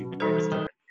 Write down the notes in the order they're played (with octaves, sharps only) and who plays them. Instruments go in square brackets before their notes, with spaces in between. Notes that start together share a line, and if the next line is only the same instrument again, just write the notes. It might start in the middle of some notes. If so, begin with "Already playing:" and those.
Already playing: [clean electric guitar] B2
[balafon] E3 G3 D#4 A4 C5
[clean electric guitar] D#3